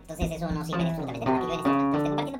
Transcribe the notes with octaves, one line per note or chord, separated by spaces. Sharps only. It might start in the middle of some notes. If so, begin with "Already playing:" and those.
E3
E3
F3
E3
A#2
C3
B2
C#3
D3